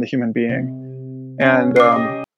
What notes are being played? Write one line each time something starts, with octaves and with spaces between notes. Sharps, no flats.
C3
C#4
D6 C7
G4 D#5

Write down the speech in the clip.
the human being. And um,